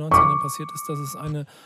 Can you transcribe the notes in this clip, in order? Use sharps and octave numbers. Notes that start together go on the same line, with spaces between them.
C#6 D6